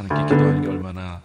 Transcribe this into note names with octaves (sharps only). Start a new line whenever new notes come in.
D2
D3 B3